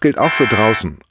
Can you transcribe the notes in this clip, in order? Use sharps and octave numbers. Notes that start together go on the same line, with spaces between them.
C4 E4 F#4 A4 G5 C6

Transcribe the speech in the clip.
gilt auch für draußen,